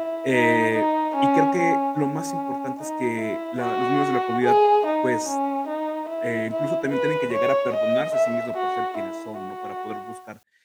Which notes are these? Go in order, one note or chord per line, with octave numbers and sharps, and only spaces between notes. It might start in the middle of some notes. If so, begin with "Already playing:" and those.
Already playing: E4
D#4
D#4
C#4
C#4
C#4
D#4
E4
F#4
G#4
D#4
C#4
D#4
E4
E4
B4
C#5
D#5
E5
F#4
E4
F#4